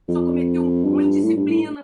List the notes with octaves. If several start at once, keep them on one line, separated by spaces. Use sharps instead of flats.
F2
G2
A2
G2
A2